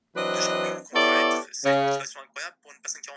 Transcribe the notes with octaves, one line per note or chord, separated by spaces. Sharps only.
E3 F#3 C4 D4 B4 D#5
B3 E4 G4 A4 C#5 D5
C#3